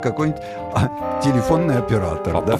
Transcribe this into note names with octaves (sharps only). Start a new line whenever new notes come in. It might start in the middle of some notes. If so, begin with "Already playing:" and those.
Already playing: D#3 F5
G#2
D4
C4 D#5
D5
G3 C5
G#4
G3
D#4